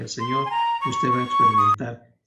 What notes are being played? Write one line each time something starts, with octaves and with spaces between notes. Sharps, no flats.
C6
G#5
A#5
C#6
C#6
D#6